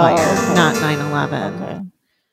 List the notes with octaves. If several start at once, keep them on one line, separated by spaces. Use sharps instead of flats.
A1 G2 E3 G3 C4 E4
A#3 D4
A#3 D4
F4 A4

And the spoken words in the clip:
fire, okay. not 9/11. okay,